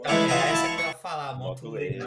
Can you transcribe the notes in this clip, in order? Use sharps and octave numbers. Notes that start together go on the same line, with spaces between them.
E3 G#3 A3 C#4 E4 C#5
F4 F#4 D#5 E5 G#5 A#5
E4 A5
C#5
C#6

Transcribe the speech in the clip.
Tá, era essa que eu ia falar, moto, moto laser.